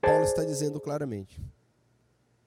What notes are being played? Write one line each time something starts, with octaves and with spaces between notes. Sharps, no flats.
G#4 C5 D5 A5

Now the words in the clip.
Paulo está dizendo claramente: